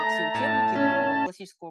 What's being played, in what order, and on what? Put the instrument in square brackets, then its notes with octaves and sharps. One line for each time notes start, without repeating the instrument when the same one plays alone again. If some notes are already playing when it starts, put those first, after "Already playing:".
Already playing: [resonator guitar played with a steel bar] A3 [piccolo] A#5
[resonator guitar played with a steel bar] A2 [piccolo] A5
[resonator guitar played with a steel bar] C#4 [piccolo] A5